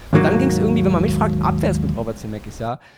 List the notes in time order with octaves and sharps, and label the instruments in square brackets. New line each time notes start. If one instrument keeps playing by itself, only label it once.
[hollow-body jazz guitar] D#2 G#2 F#3 A#3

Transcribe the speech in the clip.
Und dann ging es irgendwie, wenn man mich fragt, abwärts mit Robert Zemeckis, ja.